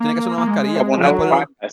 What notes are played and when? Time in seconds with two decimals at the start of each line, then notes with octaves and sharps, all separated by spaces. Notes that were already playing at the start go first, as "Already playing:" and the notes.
Already playing: A#3
0.38 A#3
0.47 G#3
0.97 F3
1.04 F#3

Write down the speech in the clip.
tiene que ser una mascarilla. Como una, bufanda,